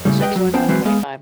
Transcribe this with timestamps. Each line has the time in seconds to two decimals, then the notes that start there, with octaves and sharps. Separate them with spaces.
0.05 A2 C#3 G3
0.21 B4 D#5 G5
0.36 F#3
0.53 B3 C#4 C5 F#5 G5 A5
0.69 E3 F#3 G#3 C4 B4 C5
0.85 G#3 B3 G#4 D#5 F5